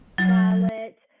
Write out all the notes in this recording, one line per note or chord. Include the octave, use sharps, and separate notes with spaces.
F#3